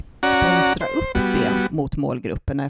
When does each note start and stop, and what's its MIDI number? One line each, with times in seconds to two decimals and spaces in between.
0.23 0.73 61
0.23 0.73 66
0.23 0.73 74
0.23 0.73 78
0.23 0.73 82
0.81 1.12 72
1.15 1.67 55
1.15 1.67 59
1.15 1.67 66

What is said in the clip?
sponsra upp det mot målgrupperna.